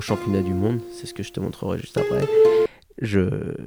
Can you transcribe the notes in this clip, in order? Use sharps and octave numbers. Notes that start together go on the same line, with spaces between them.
F4
G#4
A4
F4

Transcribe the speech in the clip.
championnat du monde, c'est ce que je te montrerai juste après, je,